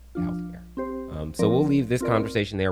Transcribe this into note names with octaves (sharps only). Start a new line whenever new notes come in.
F3 D4 F4
C4 G4 C5
F3 C4 A#4 D5
C4 F4 A#4 D5